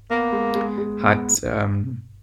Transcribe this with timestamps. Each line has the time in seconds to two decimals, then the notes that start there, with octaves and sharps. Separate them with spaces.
0.10 A#3 B3
0.32 G#3
0.55 G#3
0.78 G#3
1.01 B3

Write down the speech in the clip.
hat ähm,